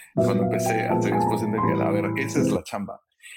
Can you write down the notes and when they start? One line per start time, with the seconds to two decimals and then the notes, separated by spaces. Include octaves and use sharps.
0.17 A#2 F#3 B3 E5
0.42 F5
0.66 G5
0.90 A#2 F3 G#3 B3 A5
1.12 G#5
1.20 A5
1.26 A#5
1.57 C6
1.63 A2 E3 G3 B5
2.36 C3 E3 G#3 C4